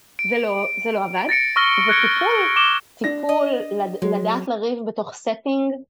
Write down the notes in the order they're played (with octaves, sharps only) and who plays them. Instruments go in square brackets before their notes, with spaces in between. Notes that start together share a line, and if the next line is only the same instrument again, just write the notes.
[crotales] D7
A6 A#6 C#7 D7
C#6 E6 F6 A#6 G7
F#6 G#6 C#7 D7
D6 E7 G7
[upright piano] D4 A#6
[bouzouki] D#5
[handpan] F#3 [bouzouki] G#3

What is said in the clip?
זה לא, זה לא עבד. וטיפול טיפול, לדעת לריב בתוך setting,